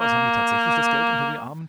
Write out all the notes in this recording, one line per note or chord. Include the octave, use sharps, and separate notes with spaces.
A#3